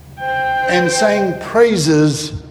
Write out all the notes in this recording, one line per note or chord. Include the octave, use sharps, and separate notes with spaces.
C5 G5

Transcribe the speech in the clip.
and sang praises